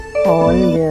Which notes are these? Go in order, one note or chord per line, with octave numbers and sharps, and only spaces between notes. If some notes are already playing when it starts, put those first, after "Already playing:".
Already playing: A4
D5
B3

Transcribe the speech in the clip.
Olha.